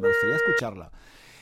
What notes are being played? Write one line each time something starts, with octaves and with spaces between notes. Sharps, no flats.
A#4